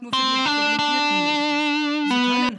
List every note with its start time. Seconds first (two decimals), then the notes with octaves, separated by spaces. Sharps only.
0.13 C4
0.46 D4
0.79 D4
2.11 B3